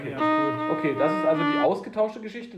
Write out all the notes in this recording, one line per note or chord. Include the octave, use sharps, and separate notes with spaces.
D#4
D#4
D#4
D4